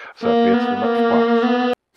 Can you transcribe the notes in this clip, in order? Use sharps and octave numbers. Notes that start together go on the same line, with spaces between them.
A#3
B3
A#3
B3